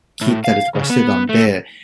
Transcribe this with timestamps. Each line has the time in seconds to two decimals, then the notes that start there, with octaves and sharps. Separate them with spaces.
0.21 A2
0.44 F5
0.75 C#3
0.90 B3
1.29 A3